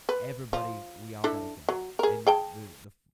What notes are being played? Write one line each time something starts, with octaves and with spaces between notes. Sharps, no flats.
B4
F3
D4 E4 A4
F#3
G#4 A#4
G#4 G5 A5